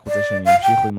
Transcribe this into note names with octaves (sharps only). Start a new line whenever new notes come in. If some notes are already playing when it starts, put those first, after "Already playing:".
D5
F5
G5